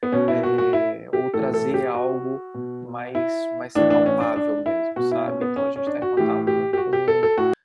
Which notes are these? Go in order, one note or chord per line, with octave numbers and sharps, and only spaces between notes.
B3
B2 C#4
E4
F#4
F#4
E4
G4
A2 E3 A4
A4
G4
F#4
B2
E4
A2 E3 D4
D4
C#4
D4
D4
E4
B2 F#4
E4
C#4
B3
C#4
C#4
D4
F#4
A2 E3 G4
G4
G4
F#4
G4
A4
A4
A2 F#4